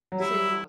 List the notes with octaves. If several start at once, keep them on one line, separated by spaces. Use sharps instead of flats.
F#3
G3 E4